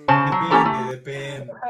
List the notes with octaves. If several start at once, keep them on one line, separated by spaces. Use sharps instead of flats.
C#3 C5 A5
F#3
A#3 C#4 E4 G4 A4 A#5
A3